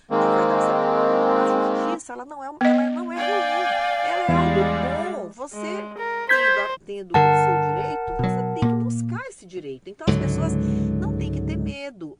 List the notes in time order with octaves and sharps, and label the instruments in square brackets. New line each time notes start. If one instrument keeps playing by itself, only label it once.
[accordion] D#3 G#3 A#3 C4
[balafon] B3 D#5
[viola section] D5 G5 G#5 [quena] F5
[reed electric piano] E2 [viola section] G3 G#3 D5
[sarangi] G#3
A#4
[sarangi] C5 [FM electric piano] G6 G#6 B6
[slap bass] G2 D3 [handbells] A#4 F#5 A5
[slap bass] B2 F#3
A#2 A#3
C#2 G#2 D3 F#3